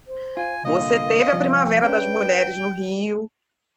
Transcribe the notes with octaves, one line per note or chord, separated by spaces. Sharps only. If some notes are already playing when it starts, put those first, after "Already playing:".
C5
F4 G#5
C2 A#2 D3 D#5 F5
C2 F2 F3
C#4 D4 B4 G5